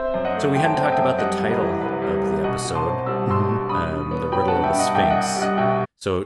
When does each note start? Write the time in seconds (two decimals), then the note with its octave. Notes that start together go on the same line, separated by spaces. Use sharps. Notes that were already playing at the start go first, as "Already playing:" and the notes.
Already playing: C4 C5 E5
0.14 F#2
0.25 D#5 F#5
0.35 A3
0.56 F#3 G5
0.65 A5
0.74 C4 G5
0.83 A5
0.92 E5 G5
0.98 F#2
1.18 G3 D#5 F#5
1.40 C2
1.50 B4 D#5
1.61 E3
1.81 C3 B4
2.02 G3
2.23 C2
2.44 B2 D#5 F#5
2.65 B2
2.75 A5 C6
2.86 C4
3.06 G3 E6
3.28 B2 C6 E6
3.49 B2
3.69 G2 B5 D#6
3.90 G2
4.11 B3
4.32 F#3 G5 B5
4.48 F#5 A5
4.53 G2
4.63 E5 G5
4.73 G2
4.79 D#5 F#5
4.95 C2 E5 G5
5.10 D#5 F#5
5.16 C2
5.36 G3
5.42 D#5 F#5
5.57 B2 E5 G5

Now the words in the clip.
so we hadn't talked about the title of the episode, um, the riddle of the Sphinx. So